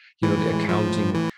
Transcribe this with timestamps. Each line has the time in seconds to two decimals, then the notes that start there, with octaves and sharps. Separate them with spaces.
0.23 A2 E3
0.53 G#3
0.69 F3
0.84 A2
1.14 A2 E3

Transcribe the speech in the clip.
you know, the accounting.